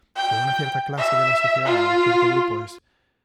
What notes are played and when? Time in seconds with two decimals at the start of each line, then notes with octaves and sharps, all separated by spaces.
0.16 G5
0.98 E5
1.65 F4